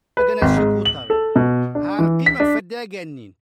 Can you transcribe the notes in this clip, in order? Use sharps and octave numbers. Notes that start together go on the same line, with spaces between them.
B4
G#1
G#2
F#7
A4
B2
D4
E3
B6
D4